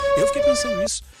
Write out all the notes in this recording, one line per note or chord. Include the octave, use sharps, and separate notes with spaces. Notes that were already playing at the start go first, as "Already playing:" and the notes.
Already playing: C#5
D5